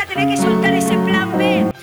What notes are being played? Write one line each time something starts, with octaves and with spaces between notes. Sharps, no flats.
C#3
F#3 A3
C#3
F#3 A3
A2
F#3 C4 D#4 F#4
A2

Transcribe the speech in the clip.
a tener que soltar ese plan B.